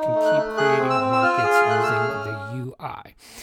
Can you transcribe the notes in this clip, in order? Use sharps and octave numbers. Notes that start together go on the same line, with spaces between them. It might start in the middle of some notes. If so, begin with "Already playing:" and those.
Already playing: D#4
A3
F#6
A3
G#4 F#6
C4
E6
C4
E6
F4 F6
F6
G#4
F6
A3
F#6
E6
G#4 F6
C#4
C#4